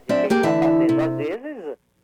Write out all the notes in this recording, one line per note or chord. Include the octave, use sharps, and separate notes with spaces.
F#2 C4 D4 E5
A#3 G4 G#4
D3 E3 E5 A5
C3